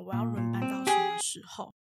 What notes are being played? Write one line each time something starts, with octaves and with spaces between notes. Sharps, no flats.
A#2
A#2
C4
G4 G#4